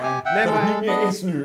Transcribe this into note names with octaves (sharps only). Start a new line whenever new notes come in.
G4 G#5
E5 F#5 G5
G#3 A4
B3 D4 D#5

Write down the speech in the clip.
En Nee, dat maar- het niet meer is nu.